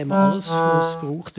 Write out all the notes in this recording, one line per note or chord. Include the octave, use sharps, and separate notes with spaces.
G3
E3